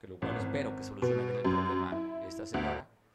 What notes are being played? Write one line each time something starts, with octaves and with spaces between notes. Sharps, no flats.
A1
G#1
B2
F#2
E4
D2